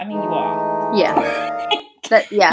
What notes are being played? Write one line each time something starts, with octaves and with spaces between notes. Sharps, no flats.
E3 G#3 A3 D#4
D#2 A4 D5 D#5
F5 D#6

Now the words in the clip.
I mean, you are. Yeah. That, yeah.